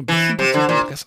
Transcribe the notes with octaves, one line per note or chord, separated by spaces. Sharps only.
E3
C3
D3
A#2